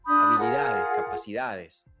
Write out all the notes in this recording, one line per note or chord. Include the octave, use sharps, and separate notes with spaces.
D4 B5 D#6 G6
F4 G#4 A#4 F#5